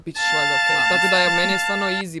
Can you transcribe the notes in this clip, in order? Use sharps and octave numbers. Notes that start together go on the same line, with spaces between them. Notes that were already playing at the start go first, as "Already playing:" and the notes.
F5 A5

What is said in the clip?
bit ćeš valjda ok. Nadam Tako se. da je, meni je stvarno easy